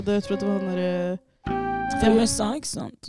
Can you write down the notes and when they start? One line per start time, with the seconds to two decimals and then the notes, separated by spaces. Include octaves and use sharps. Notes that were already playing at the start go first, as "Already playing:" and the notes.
0.23 C4 C#5
1.46 A1 B3 G4 G5
1.88 C#4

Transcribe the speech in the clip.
Det, jeg tror det var han derre Fra USA, ikke sant?